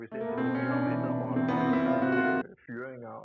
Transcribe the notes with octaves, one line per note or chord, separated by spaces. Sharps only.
A3
A#3
B3
B2 C4
B2 C#4
B2 D4
E3
C3
C3
E3 C4
E3 B3
C4
E3 E4
C3 F4
C3 F#4
F#4
D#3 F4